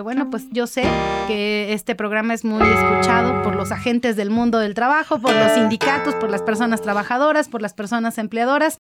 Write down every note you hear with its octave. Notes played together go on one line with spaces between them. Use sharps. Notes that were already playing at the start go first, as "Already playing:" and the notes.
C4
C#2 E3 G3 A#3 F4 D#5
D2 G2 F#3 G#4 E6 C7 C#7
A3 D4
F2 A4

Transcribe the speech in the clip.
bueno, pues yo sé que este programa es muy escuchado por los agentes del mundo del trabajo, por los sindicatos, por las personas trabajadoras, por las personas empleadoras.